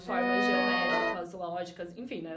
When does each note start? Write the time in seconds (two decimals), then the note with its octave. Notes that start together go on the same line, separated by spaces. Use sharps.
0.10 B3 D#5
0.53 G2 C#5
0.89 E4 A4 B4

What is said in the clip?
formas geométricas, lógicas, enfim, né?